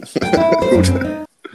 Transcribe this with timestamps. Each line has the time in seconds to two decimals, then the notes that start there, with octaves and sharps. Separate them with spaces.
0.23 G5
0.37 E4
0.62 C5
0.75 F#2
0.88 C4
1.04 D#4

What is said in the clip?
Gut.